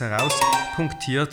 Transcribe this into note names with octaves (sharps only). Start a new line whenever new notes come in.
A5
C#5
A#5
G5